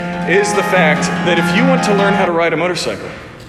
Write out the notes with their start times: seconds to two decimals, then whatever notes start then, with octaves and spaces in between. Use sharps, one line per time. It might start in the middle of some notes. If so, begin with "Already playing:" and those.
Already playing: F3 F5
0.13 F2
0.33 G#3
0.54 F3 D#5
0.75 F2
0.96 F2
1.16 G#3
1.37 F3 F5
1.57 F2 D#5
1.77 F2 D#5
1.98 G#3 F4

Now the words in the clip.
is the fact that if you want to learn how to ride a motorcycle,